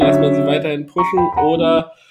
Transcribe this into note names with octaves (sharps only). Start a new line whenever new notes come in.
D3 F#3 C#4 C#5 E5
A#5 C#6
G5 B5
B5
F#5 A#5
E3 B3 D4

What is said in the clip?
Lässt man sie weiterhin pushen? Oder